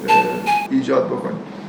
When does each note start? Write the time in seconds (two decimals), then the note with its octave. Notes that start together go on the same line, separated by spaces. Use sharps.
0.09 A5
0.47 G#5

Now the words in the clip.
ایجاد بکنیم.